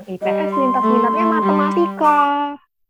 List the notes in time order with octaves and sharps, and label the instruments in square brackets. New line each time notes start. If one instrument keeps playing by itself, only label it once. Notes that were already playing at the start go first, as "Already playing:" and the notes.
[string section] G3 [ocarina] D#5
[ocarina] C6
[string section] A3
A3
G3
[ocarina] D6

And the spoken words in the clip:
Yang IPS lintas minatnya matematika.